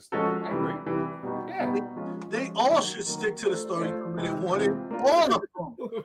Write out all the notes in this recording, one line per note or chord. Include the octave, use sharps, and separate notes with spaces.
F3 G#3 C#4 F#4 A4
C3 E3 G3
C3 E3 G3
B2 G3 B3 D#4 F#4
B2 G3 B3 D#4 F#4
F3 G#3 C#4 F4
F3 G#3 C#4 F4
D#3 F#3 A#3
D#3 F#3 A#3
A3 D4 F4 A4 C5
A3 D4 F4 A4 C5
C3 E3 G#3 C4 F4
C3 E3 G#3 C4 F4
A#3 D4 F4